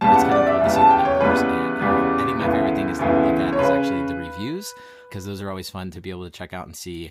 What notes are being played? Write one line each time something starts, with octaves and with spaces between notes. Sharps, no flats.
E2 C#3 G3 B3 A5
F#5
D5
E5
E2 C#3 G3 B3
A5
G5
C#5
E2 C#3 G3 B3 B4
E2 C#3 G3 B3
D2 C#3 E3 B3
D2 C#3 E3 B3
C#5
C#3 B4